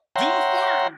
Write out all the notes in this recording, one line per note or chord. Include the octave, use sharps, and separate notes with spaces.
C#5 E5 F#5 G5 A#5 C6